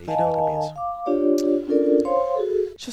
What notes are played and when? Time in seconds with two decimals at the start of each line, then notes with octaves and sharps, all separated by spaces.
0.08 D#5 F5 G#5 A5
0.76 F5 D6
1.06 D4 F4 G4 C#5 D5
1.67 C#4 D4 F4 A4 A#4 D5
2.05 C5 C#5 F5 C6
2.35 F#4 G#4 A4